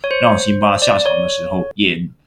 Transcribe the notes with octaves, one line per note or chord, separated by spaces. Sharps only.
C#5
C5
D5
C#5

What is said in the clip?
让辛巴下场的时候也